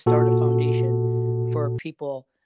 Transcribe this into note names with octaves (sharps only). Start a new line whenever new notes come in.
A#2 F#4 A4